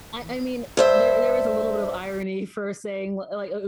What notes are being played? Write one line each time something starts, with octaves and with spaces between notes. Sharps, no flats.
G2 C5 E5